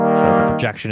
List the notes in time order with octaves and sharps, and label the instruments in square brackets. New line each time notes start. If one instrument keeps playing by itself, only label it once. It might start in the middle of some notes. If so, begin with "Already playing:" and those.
Already playing: [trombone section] D#3 G3 A#3